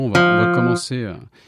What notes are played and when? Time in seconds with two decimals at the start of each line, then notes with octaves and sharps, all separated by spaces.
0.15 F3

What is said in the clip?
On va, on va commencer à